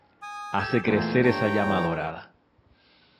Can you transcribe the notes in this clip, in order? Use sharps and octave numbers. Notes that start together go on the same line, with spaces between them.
G#5 D#6
G4 A4 G6 G#6 E7
E2 A#2 A3 C5
G2 C#5 G5 A5 A#5
E2